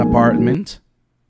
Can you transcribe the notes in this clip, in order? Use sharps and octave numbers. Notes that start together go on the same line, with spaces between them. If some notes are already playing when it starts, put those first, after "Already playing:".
Already playing: B1 A#2 F3 G#3 G#5
D#3 F#3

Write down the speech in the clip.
apartment